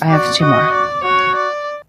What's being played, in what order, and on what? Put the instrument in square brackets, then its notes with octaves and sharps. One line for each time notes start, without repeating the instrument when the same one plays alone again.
[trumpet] F#4 [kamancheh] D5
[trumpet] F#4 [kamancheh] D#5
[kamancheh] D5
[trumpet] F#4 [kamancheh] C#5
[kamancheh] D5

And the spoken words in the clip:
I have two more.